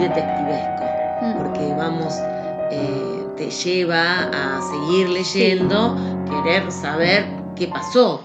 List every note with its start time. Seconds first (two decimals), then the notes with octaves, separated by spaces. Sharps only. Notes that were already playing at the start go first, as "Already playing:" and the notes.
Already playing: F#2 D#3 A3 F#5 A5
0.10 D#5 G5
0.28 F#5
0.46 D#5
0.64 F#5
0.81 D#5 G5
0.94 D#5
0.99 F#5
1.17 D#5
1.34 F#1 F#2 F#3 C4 F#5
1.53 D#5
1.70 F#5
1.87 F#5
2.05 D#5 G5
2.17 D#5
2.23 F#5
2.41 D#5
2.59 D#5
2.76 C2 C3 G3 D4
4.17 F#2 F#3 C4 D#5
4.53 A#5 D6
4.70 A5 C6
4.88 C6 D#6
5.59 F#1 F#2 F#3 A3 C4
6.30 A#5 D6
7.01 F#2 D#3 A3 D4
7.71 A5 C6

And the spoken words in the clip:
detectivesco, mm, porque vamos, eh, te lleva a seguir leyendo, querer saber qué pasó